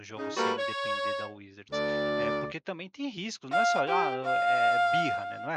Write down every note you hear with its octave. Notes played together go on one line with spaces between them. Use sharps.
C#3 D#4
G3 A#3 F#4 A4 B4
C#5
D2 D5
F5
G4
F5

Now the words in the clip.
o jogo sem depender da Wizards. É, porque também tem riscos, não é só ah, é birra, né? Não é